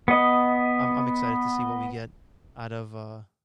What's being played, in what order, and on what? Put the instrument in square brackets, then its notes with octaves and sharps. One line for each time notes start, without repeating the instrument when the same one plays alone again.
[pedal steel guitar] B3 D#5